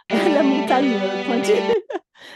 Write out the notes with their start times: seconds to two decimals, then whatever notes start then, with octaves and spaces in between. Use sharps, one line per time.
0.11 G3 G#3
0.24 A3
0.39 G3
0.68 G3 A#3
0.82 B3
1.25 G3
1.43 G#3
1.54 A3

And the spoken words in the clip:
la montagne pointue.